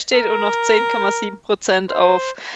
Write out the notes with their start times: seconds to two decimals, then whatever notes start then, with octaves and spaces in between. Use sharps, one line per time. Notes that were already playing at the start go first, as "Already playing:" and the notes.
0.15 A#4
1.90 C5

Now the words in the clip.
steht und noch 10,7 Prozent auf